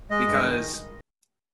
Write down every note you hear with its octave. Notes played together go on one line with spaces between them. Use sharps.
G#3 D#5
G2
D#3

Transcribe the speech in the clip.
because